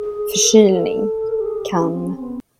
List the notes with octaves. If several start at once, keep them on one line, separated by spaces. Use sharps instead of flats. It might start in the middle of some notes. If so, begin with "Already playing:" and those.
Already playing: G#4
A4
A#4
A4
A#4
A4
G4
G#4
G4
C#4
C4
C#4
C4
B3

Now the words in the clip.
förkylning kan